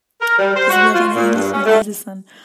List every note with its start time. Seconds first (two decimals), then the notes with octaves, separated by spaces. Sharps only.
0.21 A#4
0.39 G3
0.55 C5
0.70 F#4
0.95 F4
1.15 A#2
1.34 G2
1.53 C#4
1.65 A3